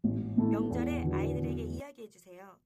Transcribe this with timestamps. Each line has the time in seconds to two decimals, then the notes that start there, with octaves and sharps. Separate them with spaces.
0.04 A1
0.37 A2 A3 E4
0.70 E2
1.03 D3 F#3
1.37 E2